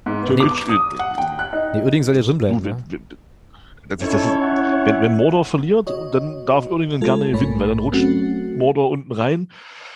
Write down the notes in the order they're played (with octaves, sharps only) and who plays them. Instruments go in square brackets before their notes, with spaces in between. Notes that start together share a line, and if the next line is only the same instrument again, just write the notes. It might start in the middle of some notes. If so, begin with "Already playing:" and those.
[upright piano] G#2
B3
D6
D#6
F#5
G5
F#6
D#4
[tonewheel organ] C#4 C#5 [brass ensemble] D#4 E4 A4
[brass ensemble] E4 E5 F#5
[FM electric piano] F#4 C#5 D#5
G#3 F4 A4
A#1 G#2 A3 C#5 B5
F#3 A3 C4 C#4 F#4